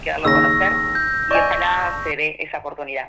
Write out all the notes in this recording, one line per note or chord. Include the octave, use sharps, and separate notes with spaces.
D#2 C#3 E6 A#6
G6
D5 D#5 G#5 C#6 G6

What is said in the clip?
que darlo a conocer y ojalá se dé esa oportunidad.